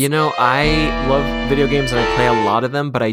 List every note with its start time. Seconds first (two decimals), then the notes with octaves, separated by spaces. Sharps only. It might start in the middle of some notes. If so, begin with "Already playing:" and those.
0.14 C5 D#5 F5
0.63 E1 E3 A#3 E4 D5
1.96 F4 A4 A#4 G5 A5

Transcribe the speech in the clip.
you know, I love video games and I play a lot of them, but I